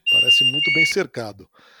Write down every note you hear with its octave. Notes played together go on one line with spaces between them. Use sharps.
F7
C#7